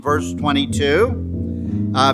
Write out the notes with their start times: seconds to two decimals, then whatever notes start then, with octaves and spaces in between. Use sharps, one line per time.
0.07 F2
0.38 F#1
0.70 F1
1.02 F1
1.33 A#1
1.65 G#2
1.96 F3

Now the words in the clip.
verse 22. Uh,